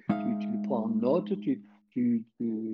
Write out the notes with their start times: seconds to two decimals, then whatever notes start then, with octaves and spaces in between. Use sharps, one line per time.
0.09 G#3 D#4 E5 F5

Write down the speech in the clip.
tu, le prends en note, tu, tu,